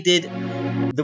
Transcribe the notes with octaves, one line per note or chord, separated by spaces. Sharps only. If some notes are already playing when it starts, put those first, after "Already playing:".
A#2 F#3 C#4 F4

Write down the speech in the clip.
did, the,